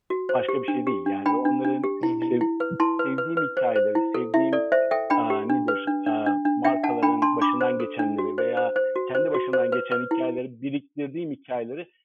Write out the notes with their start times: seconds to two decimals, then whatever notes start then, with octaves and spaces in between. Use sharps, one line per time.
0.10 F#4
0.29 C5
0.49 G4
0.68 D4
0.87 G4
1.06 D4
1.26 D4 G5 B5
1.45 D4
1.65 D4
1.84 G4
2.03 E4
2.22 E4
2.41 E4
2.60 B4
2.80 E4 A5 C6
2.99 B4
3.18 B4
3.37 B4
3.57 C5
3.76 C5
3.95 E4
4.14 A4
4.34 E4 E5
4.53 A4 D5
4.72 C5 E5
4.91 A4 E5 G5
5.10 D4 G5 B5
5.30 G4
5.50 D4
5.68 B4
5.87 D4
6.06 D4
6.26 D4
6.45 D4
6.64 D4 E5 G5
6.83 D4 F#5 A5
7.03 D4 G5 B5
7.22 D4 A5 C6
7.41 D4 B5 D6
7.61 C5
7.80 A4
7.99 D4
8.18 F#4
8.38 C5
8.57 C5
8.76 C5
8.96 F#4
9.15 C5
9.34 F#4
9.53 C5
9.72 B4
9.92 B4
10.11 E4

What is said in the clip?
Başka bir şey değil. Yani onların hı hı. işte sevdiğim hikayeleri, sevdiğim uh, nedir uh, markaların başından geçenleri veya kendi başından geçen hikayeleri biriktirdiğim hikayeleri